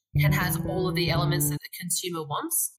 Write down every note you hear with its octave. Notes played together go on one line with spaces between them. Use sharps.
D3
F#3
E3
E3
C#3
D3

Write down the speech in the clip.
can has all of the elements that the consumer wants.